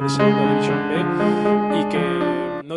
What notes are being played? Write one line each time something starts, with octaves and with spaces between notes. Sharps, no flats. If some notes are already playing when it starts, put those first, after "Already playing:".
Already playing: C#3
G#3
D3
D3
F3
G#3
G#3
D4
F3
D4